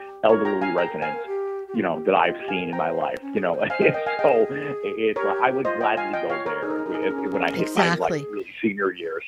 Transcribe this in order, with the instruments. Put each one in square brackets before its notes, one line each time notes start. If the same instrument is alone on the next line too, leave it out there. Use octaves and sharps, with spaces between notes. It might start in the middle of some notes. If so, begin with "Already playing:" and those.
Already playing: [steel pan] G4
[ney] F4 [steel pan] A#4 C#5
[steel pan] G5 A#5
F5 G#5
[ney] G#4 [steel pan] G5 A#5
[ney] A#4
[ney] C5 [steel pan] F5 G#5
[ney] A#4
G4
G4
F4
G4
A#4
[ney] F4 [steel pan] D#5 G5
[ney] G4
[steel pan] F5 G#5
[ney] A#4
[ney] C5 [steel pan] G5 A#5
[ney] C#4
G#4
C5
[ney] C5 [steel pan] F5 G#5
[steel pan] D#5 G5
[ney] A#4 [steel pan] D#5 G5
[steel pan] F5 G#5
[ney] G#4 [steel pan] D#5 G5
[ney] G4 [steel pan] A#4 C#5
[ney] F4 [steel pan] C5 D#5
[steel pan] D#5 G5
F5 G#5
D#5 G5
C#5 F5
A#4 C#5
[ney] D#4 [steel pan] G#4
[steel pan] A#4
G#4
[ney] D#4 [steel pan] A#4
[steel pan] G#4
A#4
[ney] C#4 [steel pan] G#4
[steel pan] A#4
G#4
A#4
G#4
[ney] D#4 [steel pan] C5 D#5
[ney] G4
A#4
G#4